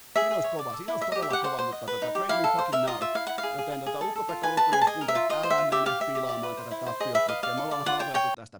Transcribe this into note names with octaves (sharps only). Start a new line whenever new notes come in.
G#4 E5
G#4
C#5
D5
A4
E4
D#5 E5
G4 D#5
E5
G4 F#5
C5 F#5
C5
D#5
B4
D#4
G4
E4 F5
A4
C5
A#4 E5
F4 D#5
F4 E5
E4 F5
E4 F#5
F5
G#4
G#4
G#4
G#4
A4
A4
F4
B4 G#5
B4 A5
G#4 G#5
A5
D#5 G#5
A#4
E5
F4
F4 D#5
C5
E5
F4
G4 E5
G4 F5
G4 E5
G4
D5
B4
C5
E4
C5
G#4 D#5
B4 E5
D#5 F5
D5 F5
A4
D5
F4 F#5
C#5 G5
C#5 G5